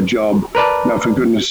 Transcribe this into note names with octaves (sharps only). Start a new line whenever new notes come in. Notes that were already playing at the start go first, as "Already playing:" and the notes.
A#4 B4 D5 A5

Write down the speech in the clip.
job. Now, for goodness